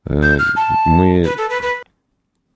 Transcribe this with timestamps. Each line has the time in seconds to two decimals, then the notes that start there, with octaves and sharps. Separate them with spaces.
0.22 G6
0.39 F6
0.56 A5
1.25 B4
1.38 A4
1.50 B4
1.62 B4